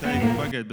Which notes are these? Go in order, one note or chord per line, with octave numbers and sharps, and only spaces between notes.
B3
F#2
A2 A#3
A#2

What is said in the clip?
teikt, pagaidiet,